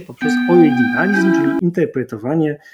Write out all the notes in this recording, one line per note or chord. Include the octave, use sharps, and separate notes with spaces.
B3 G5
C#4 E4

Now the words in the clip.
poprzez oryginalizm, czyli interpretowanie